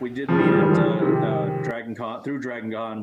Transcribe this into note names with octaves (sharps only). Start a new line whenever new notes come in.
C#3 F3
D#3 G3
F3 G#3
D#3 G3
C#3 F3
C3 D#3